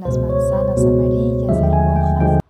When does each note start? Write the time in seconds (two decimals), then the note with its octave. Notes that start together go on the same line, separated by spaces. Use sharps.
0.05 C#2 B2 G#3 C5
0.29 C#5
0.53 C5
0.77 C#2 B2 G#3
1.49 D#2 D3 F3 G#3 E5
1.63 G5
1.73 G#5
1.96 G5
2.20 D3 F3 G#3 G5